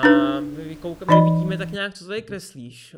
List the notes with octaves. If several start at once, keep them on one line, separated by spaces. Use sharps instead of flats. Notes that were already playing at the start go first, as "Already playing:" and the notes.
D4 D#4 B4
E3 D#4 D5 D#5 B5